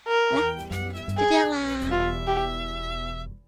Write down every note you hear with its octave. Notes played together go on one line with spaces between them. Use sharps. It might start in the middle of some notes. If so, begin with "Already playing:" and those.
A#4
G#4
F4
G4